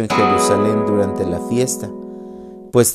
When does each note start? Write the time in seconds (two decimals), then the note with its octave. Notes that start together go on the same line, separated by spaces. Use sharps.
0.10 F#3 G#3 B3 E4